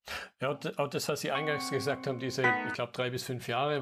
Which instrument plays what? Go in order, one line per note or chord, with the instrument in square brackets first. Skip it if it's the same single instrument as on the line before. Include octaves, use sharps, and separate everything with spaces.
[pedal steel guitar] C4 F#5 C#6
[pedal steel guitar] A3 D#4 A#4 [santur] B3 [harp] B6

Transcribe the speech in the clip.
Ja, auch das, was Sie eingangs gesagt haben, diese, ich glaube, drei bis fünf Jahre